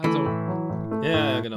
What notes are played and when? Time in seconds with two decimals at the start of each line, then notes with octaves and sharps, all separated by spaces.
0.04 E3 A3
0.26 A2
0.48 F#3
0.70 A2
0.91 A3
1.14 A2